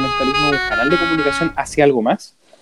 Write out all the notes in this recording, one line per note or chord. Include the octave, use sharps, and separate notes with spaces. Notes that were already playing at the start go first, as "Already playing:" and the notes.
Already playing: G#4
G#4
F#4
F4
C#4
C#4